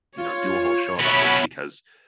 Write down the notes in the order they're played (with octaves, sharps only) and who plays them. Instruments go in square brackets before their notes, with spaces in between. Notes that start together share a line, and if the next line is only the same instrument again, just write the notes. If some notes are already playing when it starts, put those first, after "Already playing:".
[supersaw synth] F4 [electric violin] C#5
[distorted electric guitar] B2 C#4 [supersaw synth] C#5 E5 F#5 [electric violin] B5